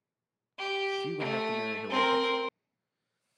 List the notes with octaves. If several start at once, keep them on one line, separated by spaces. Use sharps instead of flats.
G4
A3
C4 A#4